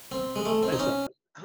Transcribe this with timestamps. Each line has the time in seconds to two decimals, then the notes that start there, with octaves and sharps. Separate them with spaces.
0.12 C4
0.36 G#3
0.46 A3
0.63 C4
0.72 D#4
0.79 C#4